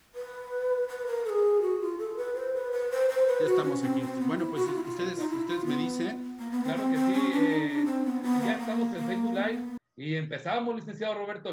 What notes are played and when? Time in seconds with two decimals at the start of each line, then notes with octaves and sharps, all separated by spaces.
0.15 B4
0.88 B4
1.06 A#4
1.25 A4
1.30 G#4
1.62 F#4
1.81 F4
1.98 A4
2.17 B4
2.35 C5
2.54 B4
2.72 B4
2.91 C5
3.09 C5
3.27 B4
3.45 F#4
3.63 C#4
3.82 C4
4.01 C4
4.19 B3
4.37 E4
4.55 F#4
4.66 F4
4.76 E4
4.84 F4
5.19 D#4
5.29 E4
5.48 F4
5.65 B3
6.39 A#3
6.51 B3
6.64 C4
6.76 C4
6.94 C4
7.13 C#4
7.31 D4
7.49 D#4
7.67 D4
7.85 C4
8.05 B3
8.23 B3
8.41 A#3
8.59 A#3
8.96 A#3
9.33 B3
9.51 B3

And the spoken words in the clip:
Ya estamos aquí. Bueno, pues ustedes, ustedes me dicen. Claro que sí. Eh, ya estamos en Facebook Live y empezamos, licenciado Roberto.